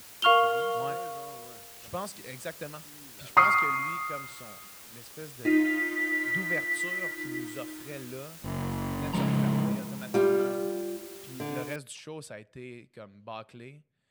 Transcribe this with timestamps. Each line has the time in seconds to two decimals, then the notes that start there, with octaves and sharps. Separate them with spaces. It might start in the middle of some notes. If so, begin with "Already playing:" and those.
0.22 A#4 F5 C#6 F6 F7 G7
3.37 C#6 D#6 F6 C7
5.45 D#4 F4 B6
8.44 F#1
9.14 A2 C#3 F3 G#3 A#5
10.14 G3 F4
11.40 D3